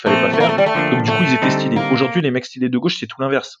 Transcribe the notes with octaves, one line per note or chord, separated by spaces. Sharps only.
A#2 F3 A3 C4
A3
A#3
A3
G3
A3
D3 F3 A#3 D4
A3
D3 G3 C4 D#4
A#3